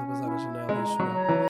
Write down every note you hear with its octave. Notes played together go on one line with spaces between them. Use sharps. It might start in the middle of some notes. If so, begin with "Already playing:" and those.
Already playing: C#4
E4
G#3 A#5
F#3
C#5
E3